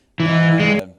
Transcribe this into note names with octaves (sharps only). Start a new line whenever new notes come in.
E3
G#3